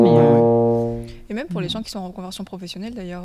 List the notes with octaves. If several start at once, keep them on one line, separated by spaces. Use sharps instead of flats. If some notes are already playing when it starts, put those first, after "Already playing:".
Already playing: A#2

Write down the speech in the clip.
Mais Ouais, euh, ouais. Et même pour les Mm. gens qui sont en reconversion professionnelle d'ailleurs.